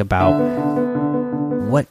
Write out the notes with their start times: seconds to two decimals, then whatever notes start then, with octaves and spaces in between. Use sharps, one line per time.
0.20 D3 E5
0.39 B3
0.57 D3
0.76 B3
0.95 D3
1.13 B3
1.32 D3
1.51 B3